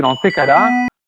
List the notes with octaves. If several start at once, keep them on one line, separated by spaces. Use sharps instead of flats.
F#7
B6
B3 D#7